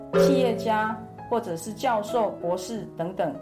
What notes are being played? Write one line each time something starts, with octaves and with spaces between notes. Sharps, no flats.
F3 G4 A4 C5 C#5